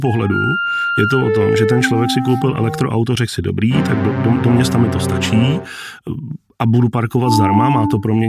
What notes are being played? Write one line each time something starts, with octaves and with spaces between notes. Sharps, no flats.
G#5
F6
A4
C4
D#3
F#2 C3
D4 A5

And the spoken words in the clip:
pohledu je to o tom, že ten člověk si koupil elektroauto, řekl si dobrý, tak do, do, do města mi to stačí a budu parkovat zdarma, má to pro mě